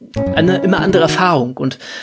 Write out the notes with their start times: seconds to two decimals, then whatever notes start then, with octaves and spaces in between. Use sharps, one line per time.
0.16 A2 C#4
0.26 F#2
0.32 G#2 E4
0.47 C#3 C#4
0.62 E4
0.77 D#3 G#3
0.89 D#3
0.93 C#3 F#4
1.09 D#3 D#4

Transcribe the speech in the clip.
eine immer andere Erfahrung und